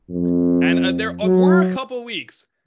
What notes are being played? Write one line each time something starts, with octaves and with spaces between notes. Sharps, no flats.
F2
F#3